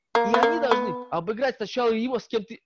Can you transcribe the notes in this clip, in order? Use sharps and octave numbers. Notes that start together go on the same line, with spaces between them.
A#3
B3
A#3
B3